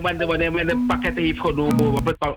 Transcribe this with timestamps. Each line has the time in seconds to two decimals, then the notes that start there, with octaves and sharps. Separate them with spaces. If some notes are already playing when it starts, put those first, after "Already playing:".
0.19 G#4 E5
0.71 B3
1.66 B2 D#3 G#3 A#3 C#4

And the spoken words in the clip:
men de, wanneer men de pakketten heeft genomen op het,